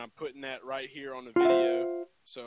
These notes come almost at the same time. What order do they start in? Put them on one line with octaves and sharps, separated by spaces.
F4 F#5 E5 C5